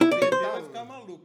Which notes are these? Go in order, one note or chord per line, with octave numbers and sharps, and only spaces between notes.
E4
D5
C#5
C5